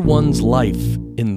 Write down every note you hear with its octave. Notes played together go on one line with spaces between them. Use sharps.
A#1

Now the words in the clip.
one's life in